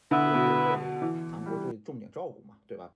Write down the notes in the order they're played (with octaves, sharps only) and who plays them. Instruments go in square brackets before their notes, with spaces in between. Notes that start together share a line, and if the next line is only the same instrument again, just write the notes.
[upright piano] D3 [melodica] B3 E4 B4 E5
[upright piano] B2
E3
G3